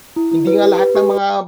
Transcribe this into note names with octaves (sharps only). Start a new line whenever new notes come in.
E4
E4
B4
G4
B4
G4